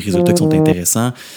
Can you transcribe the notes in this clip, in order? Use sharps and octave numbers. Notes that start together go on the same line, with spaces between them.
F3
D#3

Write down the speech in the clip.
résultats qui sont intéressants.